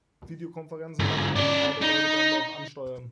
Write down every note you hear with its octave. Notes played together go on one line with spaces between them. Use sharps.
G#2 D3
C#4 D5
D#4